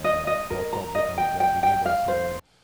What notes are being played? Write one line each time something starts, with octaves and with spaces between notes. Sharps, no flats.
D#5
D#5
A#4
A#5
D#5
G5
G5
G5
F5
C5